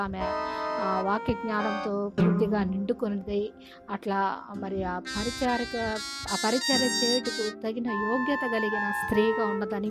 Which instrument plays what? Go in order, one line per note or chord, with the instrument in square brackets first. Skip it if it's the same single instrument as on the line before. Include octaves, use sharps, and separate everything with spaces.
[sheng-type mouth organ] D#4 A4 D#5 E5 B5 C6
A#4
D4 C#5 F#5 G5 D#6 G6
[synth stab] F3 G3 G#3
[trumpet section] C4
G4
C#4
F4
A#5
D#4
[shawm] A5 [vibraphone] C6
[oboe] G#5
[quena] A4 [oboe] A#5